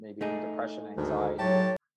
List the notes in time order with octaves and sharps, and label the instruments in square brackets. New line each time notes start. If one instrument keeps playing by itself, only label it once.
[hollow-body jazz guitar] A3 D#4 G#4
[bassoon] D2 [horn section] G#2 D#3
[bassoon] A2 [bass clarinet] F#3 [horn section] G4 C#5 A5